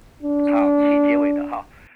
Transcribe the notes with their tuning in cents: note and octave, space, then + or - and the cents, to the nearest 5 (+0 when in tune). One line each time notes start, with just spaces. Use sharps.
D4 -25